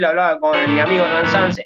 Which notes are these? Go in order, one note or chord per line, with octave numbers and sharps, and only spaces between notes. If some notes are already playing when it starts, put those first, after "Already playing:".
F3 C#4 G#4 C5 C#6
A2 D#3 A3 D5
F2 D#4 C#5 A5
F#5
F2 A2 D#3 E3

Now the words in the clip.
lo hablaba con mi amigo Hernán Sanz,